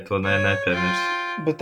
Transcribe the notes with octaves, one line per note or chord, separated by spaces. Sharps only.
C#5
F4 G5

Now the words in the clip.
to ne, nepiemirst. Bet